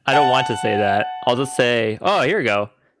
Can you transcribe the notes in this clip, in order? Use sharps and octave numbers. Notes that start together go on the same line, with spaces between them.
F#5 A5